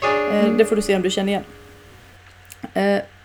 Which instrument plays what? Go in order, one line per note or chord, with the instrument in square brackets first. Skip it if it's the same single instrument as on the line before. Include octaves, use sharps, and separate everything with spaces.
[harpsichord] D4 G#4 C#5